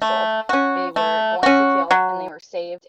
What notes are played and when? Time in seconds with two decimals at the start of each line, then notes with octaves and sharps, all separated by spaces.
0.02 A3
0.49 C#4 F#4
0.96 A3
1.43 C#4 F#4
1.91 F#3